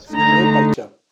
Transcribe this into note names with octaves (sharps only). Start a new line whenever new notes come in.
D3 A3 D#4 A#5